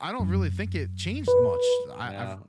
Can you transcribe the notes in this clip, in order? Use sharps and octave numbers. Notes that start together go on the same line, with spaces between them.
F#2
B4